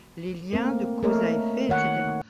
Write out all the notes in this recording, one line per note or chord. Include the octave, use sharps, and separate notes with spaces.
A3 A#3 C4 A#4
A3 A#3 A#4 C#5 D#5
D#3 C#5 F#5